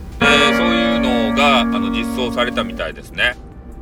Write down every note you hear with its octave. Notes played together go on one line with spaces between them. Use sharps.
A#3 C#4 D5